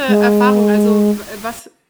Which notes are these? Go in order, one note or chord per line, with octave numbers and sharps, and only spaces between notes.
G#3